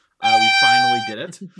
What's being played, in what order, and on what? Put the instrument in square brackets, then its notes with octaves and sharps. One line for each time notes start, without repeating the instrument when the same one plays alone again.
[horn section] G5